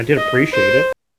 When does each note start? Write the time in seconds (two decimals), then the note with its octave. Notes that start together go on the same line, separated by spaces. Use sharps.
0.17 D#5
0.52 C5